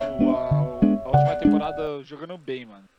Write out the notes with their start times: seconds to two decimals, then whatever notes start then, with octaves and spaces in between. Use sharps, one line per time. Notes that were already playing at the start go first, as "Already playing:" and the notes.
Already playing: C#5 E5
0.19 G#3 B3 D4
0.51 D3
0.82 G#3 B3 D4
1.13 C#3 D5 F#5
1.45 G#3 D4